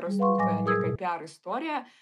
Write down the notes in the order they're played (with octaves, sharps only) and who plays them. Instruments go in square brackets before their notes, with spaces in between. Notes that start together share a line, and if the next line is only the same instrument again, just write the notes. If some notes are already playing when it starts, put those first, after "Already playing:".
[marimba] G3 G#4
B4 F5 F#5 C6 C#6
A2 F#3 D#5 G#5 D6 A#6
G#4 A#4 D#6 E6 G#6
F2 B2